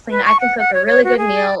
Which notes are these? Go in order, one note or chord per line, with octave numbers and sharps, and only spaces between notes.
B4
C#6
F#5
F#5
C#5
C#5
F#4
G#4
D5